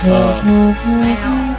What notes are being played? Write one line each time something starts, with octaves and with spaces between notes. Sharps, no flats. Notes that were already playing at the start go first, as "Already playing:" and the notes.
F#3
G#3
A#3
C4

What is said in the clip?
嗯，没有，